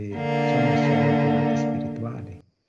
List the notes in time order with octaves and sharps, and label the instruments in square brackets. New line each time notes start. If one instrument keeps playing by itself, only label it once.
[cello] D3 A#3